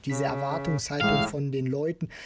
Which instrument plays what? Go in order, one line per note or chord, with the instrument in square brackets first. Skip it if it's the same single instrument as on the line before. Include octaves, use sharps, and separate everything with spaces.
[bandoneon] C#3 [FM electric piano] B6
[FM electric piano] A1 G#3 [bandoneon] A2 [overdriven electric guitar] F5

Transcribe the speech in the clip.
Diese Erwartungshaltung von den Leuten,